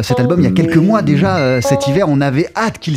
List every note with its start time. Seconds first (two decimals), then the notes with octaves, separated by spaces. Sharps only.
0.10 B3
0.38 F#2
0.61 E3
0.90 A2
1.07 F#2
1.25 G#1
1.37 C7
1.65 C#4
1.82 C#4